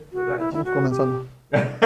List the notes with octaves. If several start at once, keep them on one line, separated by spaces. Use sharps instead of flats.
F#4
E4
E4
F#4
G4